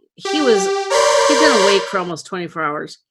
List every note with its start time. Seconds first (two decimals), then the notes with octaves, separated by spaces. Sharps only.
0.25 G4
0.90 A#4 C#5 D5 B5 C6 G6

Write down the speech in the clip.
He was he'd been awake for almost 24 hours.